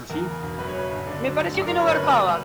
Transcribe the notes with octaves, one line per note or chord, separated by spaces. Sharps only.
E2 A#4
C#3
E1
F#2 B4
C#5
C#3 B4
G1
D3 D5
F#3
D2
F#2 D5
A#4
D3
C#5
F#1 B4
B2 B4
G3